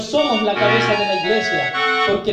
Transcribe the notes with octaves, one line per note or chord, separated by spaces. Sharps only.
F#5 A#5 D6
B2 B3 C#4 F4 F#4 A#4
G#5 A#5
C#5 E5 F#5
C4 A4 F#5 C#6 F#6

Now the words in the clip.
somos la cabeza de la iglesia, porque